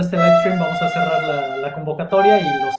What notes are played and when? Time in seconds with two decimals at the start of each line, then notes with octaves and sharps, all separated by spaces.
0.18 E5
0.52 F5
2.14 G5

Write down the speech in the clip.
este live stream, vamos a cerrar la, la convocatoria y los